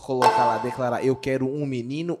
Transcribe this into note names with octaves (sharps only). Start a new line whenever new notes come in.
F3 A3 A5